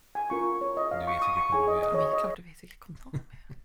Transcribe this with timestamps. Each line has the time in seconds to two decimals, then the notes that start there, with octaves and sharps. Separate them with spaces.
0.15 G#5
0.30 C#4 F4 A#4 C#6
0.61 C#5
0.77 D#5
0.91 F5
1.07 C#6
1.22 D#6
1.37 C#6
1.52 D#4 G#4 C#5 G#5
1.68 D#5
1.83 D#5
1.94 C#5
1.98 D#5
2.13 D#5